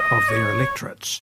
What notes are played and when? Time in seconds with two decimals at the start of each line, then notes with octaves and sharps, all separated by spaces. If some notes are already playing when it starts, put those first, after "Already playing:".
Already playing: D#5
0.28 C#5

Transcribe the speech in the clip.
of their electorates.